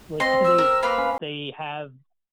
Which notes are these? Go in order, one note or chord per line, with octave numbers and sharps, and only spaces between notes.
C4 D#5 C6
E6
A#4
A#3 B4 F5 B5
C#4